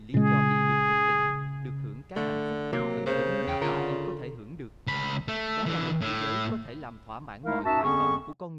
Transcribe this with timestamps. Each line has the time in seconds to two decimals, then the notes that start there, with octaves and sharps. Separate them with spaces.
0.14 A#2 C#3 G#3 G#4
2.16 D3 A3
2.73 C3 F#3 A#3
3.06 C#3 C5
3.47 E2 G5
3.62 D3 F4 A#4
4.87 C#2 B5
5.28 A3
5.66 D3 E3
6.01 A2
7.44 G#3 A3 D#4 E4 A#4 F5
7.64 F#2 D#4 F#4 E5 A5
7.83 F2 D3 B3 C#4 G#4 C#6